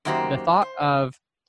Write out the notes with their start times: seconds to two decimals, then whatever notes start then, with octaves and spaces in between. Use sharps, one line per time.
0.05 F#2 D#3 A#3 F#4 G4 C5
0.62 C5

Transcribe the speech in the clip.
the thought of